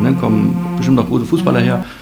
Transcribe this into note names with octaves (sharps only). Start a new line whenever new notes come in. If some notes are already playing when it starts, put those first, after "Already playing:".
Already playing: F3
F#3